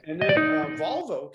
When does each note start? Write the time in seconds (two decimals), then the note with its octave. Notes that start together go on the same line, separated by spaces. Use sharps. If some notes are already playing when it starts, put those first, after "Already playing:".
0.21 D#5
0.29 D5
0.37 D#4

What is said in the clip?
And then uh, Volvo